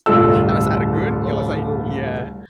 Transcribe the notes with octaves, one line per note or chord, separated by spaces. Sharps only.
D1 G1 C2 F4 A4 E6